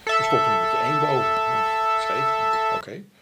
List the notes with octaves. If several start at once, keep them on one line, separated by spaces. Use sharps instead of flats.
A4 E5